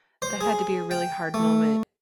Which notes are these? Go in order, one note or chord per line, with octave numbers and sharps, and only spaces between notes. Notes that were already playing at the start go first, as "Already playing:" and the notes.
C5
G#4
G5
A3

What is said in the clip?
that had to be a really hard moment